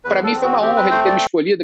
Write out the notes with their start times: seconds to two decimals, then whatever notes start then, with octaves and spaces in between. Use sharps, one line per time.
0.05 E2 B4
0.24 A4
0.34 C4
0.43 F#4
0.61 C4 G4
0.77 B4
0.90 A3 C5
1.06 D5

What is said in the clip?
Para mim foi uma honra ele ter me escolhido.